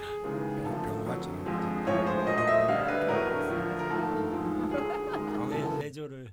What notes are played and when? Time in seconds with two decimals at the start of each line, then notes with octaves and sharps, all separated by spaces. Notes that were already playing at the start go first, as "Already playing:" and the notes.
Already playing: G#4
0.24 D#2 C#3 E3 G#3
0.64 F#2 D3 F3 A3 A4
1.05 F2 D3 F#3
1.46 F2 D3 F3 G#3
1.86 A2 F3 G#3 C#5
2.07 C5
2.27 A#2 F#3 A3 D#5
2.38 D#5
2.47 E5
2.68 D2 D3 G3 F5
2.88 B4
3.08 A2 F#3 A3 A#4
3.49 D2 D3 F3
3.79 A#4
3.90 G#2 F3 A3 A4
4.31 G#2 F3 G#3
4.71 D2 D3 F#3 G#4
5.11 F#2 D#3 G#3
5.52 F#2 C#3 E3 A4